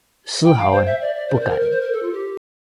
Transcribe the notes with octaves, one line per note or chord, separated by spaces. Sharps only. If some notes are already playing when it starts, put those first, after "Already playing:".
G5
F5
C5
E5
D5
D5
C5
A#4
C5
A#4
A#4
C5
A#4
A4
F4
G4